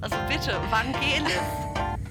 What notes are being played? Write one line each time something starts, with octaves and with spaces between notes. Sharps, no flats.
D3 G3 C4 F4
D#3 A#3 F4
D3 G3 A#3 F4
D#3 A3 D4
D3 G3 D4 F4 G4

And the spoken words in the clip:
Also bitte, Vangelis.